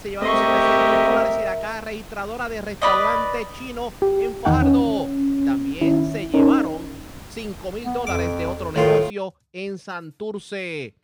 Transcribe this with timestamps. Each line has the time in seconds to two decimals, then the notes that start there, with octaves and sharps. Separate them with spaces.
0.21 A3 C4 G4 A#4 D#5 E5 C#6
2.82 B4 D5 D#5
4.02 G4
4.45 E2 D#3 D#4 F#5 G5
4.62 C#4
5.81 D#3 C#4 E4
6.34 C#4 D#4 A#4
7.85 B3
8.07 F2 D6
8.76 A2 D#3 F4 C6